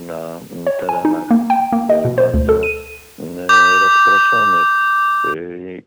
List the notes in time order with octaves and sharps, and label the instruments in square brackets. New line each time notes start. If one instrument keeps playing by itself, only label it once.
[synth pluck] C#5
G#5
D#4
A#3
G5
A#3
D#5
B2
C5
D2
A4
D#7
[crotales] D6 G6